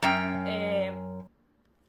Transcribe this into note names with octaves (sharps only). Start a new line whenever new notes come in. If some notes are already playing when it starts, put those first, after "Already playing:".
F#2 C#4 G5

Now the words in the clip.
é,